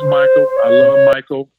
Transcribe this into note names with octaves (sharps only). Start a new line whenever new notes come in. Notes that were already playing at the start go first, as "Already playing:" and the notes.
Already playing: C5
C#5